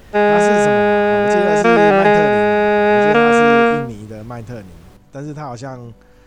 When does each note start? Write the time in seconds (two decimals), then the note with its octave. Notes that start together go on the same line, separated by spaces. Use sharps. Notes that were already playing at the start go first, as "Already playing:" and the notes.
0.15 G#3
1.64 A#3
1.77 G#3
1.91 G3
2.05 G#3
3.14 A#3